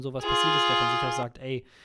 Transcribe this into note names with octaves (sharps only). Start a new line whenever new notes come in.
F4 G#4